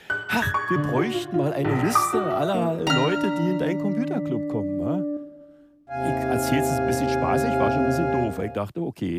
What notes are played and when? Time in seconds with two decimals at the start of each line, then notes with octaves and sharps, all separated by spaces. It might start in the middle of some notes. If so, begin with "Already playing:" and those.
0.10 F#6
0.42 G#6
0.54 C#6
0.75 D3
0.96 F#4
1.14 F4
1.34 F4
1.65 A#1
1.95 D6
2.13 F#4
2.31 E5
2.54 A#3
2.87 D#3 D4 A#5 F6 B6
5.90 D#2 C3 F5 G#5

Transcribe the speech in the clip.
ach, wir bräuchten mal eine Liste aller Leute, die in deinen Computerclub kommen. Ja? Ich erzähle es ein bisschen spaßig, war schon ein bisschen doof, weil ich dachte, okay,